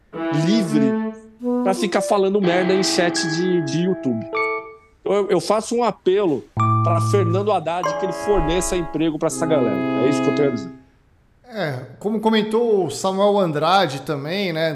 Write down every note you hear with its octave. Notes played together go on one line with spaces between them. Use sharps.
E3
A3
B3
F4
D5
E4 G4 G#4
G#6
A4 D6 C#7
A2 D6
C#4 E4 G#4 D5 C6
C3 E4 G#4